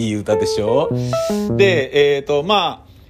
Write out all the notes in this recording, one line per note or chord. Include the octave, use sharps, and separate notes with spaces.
A4
A#4
B2
E5
G#3
A#2